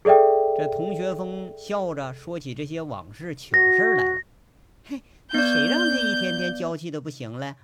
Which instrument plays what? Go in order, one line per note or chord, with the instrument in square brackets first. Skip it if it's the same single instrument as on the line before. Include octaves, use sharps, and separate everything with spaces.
[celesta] G#4 A4 D5 E5 G5
[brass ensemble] F#4 [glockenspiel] A#6
[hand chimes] B3 D5 [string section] G6